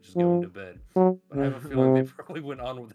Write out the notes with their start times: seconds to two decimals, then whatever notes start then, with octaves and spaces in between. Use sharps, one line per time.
0.16 F3
0.96 F#3
1.35 C#3
1.75 C3